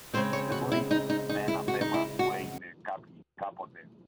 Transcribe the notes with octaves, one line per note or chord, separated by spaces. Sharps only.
C#3 G#3 C4 C5
C#5
F#4
E4
D#4
D#4
D#4
E4
F#4
D#4
E4
F#4